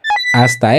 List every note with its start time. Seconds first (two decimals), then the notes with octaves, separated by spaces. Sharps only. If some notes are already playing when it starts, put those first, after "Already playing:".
0.04 A6
0.10 G#5
0.16 B6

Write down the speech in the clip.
hasta